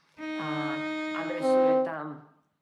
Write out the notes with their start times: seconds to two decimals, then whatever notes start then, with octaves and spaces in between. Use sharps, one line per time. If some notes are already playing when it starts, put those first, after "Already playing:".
0.20 D#4
1.42 C4